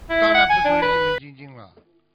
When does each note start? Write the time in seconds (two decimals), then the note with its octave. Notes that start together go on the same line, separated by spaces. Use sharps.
0.10 E4
0.34 F#5
0.50 G#5
0.65 D4
0.82 B4